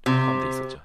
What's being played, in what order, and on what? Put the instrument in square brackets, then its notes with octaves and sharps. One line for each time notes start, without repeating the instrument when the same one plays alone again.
[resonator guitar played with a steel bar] C3